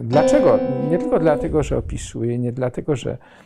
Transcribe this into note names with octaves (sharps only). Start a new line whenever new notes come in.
B3 C4